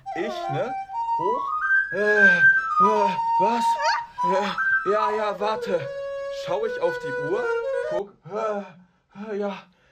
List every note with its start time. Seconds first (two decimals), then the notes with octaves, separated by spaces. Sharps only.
0.06 G5
0.12 E5
0.22 D#5
0.33 E5
0.43 G5
0.93 A#5
1.06 A#5
1.20 B5
1.34 C#6
1.47 D#6
1.61 G6
1.75 G#6
1.94 G#6
2.15 G6
2.56 E6
2.69 D#6
2.83 B5
2.96 A#5
3.17 A#5
4.18 B5
4.31 G#5
4.44 E6
4.58 G6
4.72 E6
4.86 D#6
4.99 B5
5.09 E5
5.19 D#5
5.29 C#5
5.39 B4
5.54 B4
5.61 A#4
5.66 B4
5.80 C#5
6.61 B4
6.81 B4
7.01 B4
7.33 B4
7.43 A#4
7.62 C#5
7.73 B4
7.83 D#5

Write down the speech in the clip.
Ich, ne, hoch, äh, äh, was? Äh, ja, ja, warte. Schau ich auf die Uhr, guck, äh, äh, ja,